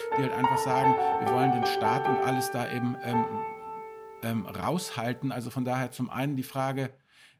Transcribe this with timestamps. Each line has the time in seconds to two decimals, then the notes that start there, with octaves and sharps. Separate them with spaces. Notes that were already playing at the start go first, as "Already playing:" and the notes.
Already playing: A4 A#4
0.11 A4 A5
0.44 A#5
0.55 A4 A5
0.69 A4 A5
0.78 G5
0.83 A4 A5
0.98 F#4 F#5
1.12 A4 A5
1.26 G4 G5
1.41 F#4 F#5
1.62 G4 G5
1.84 A4 A5
2.05 G4 G5
3.13 A4 A5